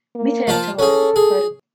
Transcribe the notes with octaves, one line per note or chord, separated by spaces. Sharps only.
A#3
F3 F4 A5
C#4 G#4 A4
G#4